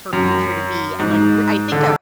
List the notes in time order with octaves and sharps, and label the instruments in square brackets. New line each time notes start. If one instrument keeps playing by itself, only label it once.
[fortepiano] F#2
G#2
D3